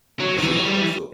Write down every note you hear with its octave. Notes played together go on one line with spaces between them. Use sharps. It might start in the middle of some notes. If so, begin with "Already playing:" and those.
F#3
D#3
E3
F#3
G3
E3